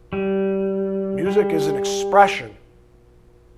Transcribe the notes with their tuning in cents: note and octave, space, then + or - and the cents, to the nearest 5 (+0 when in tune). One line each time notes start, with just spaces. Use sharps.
G3 -15
G3 +20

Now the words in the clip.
Music is an expression.